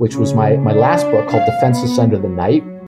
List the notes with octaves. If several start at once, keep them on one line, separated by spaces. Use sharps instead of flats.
C#3
D4
F5
B3
F#3